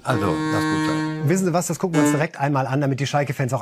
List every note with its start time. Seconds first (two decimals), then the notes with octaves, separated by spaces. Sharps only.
0.09 D#3
1.94 D3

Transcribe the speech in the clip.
Also, lass gut sein. Und wissen Sie was, das gucken wir uns direkt einmal an, damit die Schalke-Fans auch